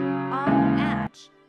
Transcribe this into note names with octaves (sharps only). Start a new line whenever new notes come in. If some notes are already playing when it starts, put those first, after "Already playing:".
Already playing: C#3 F#3 C#4
D#2 C#3 E3 G#3